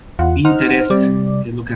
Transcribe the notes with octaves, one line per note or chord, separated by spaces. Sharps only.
E2 F4 F#5
D#4 C5 F#5 F6
C3 G3 D5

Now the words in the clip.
Pinterest, que es lo que